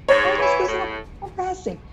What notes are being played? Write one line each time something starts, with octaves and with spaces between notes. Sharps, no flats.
G#2 C#5
E3 B3 E4
A2